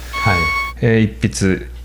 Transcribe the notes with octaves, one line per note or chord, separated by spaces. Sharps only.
C#6